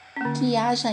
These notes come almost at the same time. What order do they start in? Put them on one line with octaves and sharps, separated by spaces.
C#4 A#3 D3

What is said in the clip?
Que haja